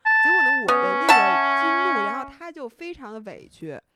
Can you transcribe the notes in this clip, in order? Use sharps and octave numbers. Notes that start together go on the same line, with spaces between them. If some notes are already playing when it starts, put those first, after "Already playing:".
A5
B3 C#4
E5 F#5 A5